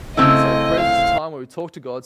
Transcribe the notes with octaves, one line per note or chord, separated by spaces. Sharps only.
C#3 F3 A3 C4 E4 D#5
F5